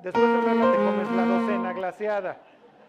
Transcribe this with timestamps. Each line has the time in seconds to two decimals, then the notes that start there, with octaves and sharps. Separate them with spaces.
0.15 A#3 A#4
0.46 A#3
0.62 C5
0.78 G#3
1.10 A#3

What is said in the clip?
Después de olerla te comes la docena glaseada.